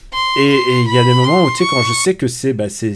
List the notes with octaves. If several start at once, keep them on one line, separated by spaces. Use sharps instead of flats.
C6
C6
B5
C6
C#6